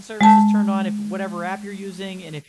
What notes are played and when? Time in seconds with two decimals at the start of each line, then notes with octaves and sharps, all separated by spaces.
0.21 G#3 A5